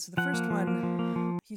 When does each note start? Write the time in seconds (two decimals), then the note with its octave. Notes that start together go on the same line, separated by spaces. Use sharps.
0.17 F3 F#5
0.34 A#3
0.50 F3
0.67 A#3
0.83 F3
0.99 A#3
1.16 F3